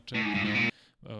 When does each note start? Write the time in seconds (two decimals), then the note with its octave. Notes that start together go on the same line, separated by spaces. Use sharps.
0.14 A2
0.25 G#2
0.34 G2
0.45 G#2
0.55 A#2